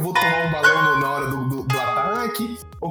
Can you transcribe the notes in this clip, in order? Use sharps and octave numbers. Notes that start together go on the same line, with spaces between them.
F4 B4 A#5
C#5 C6 F#6 G6
G#4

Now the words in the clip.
vou tomar um balão no- na hora do, do- do ataque, ou